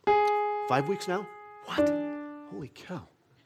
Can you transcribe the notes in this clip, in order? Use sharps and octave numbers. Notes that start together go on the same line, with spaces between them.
G#4
D4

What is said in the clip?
Five weeks now? What? Holy cow.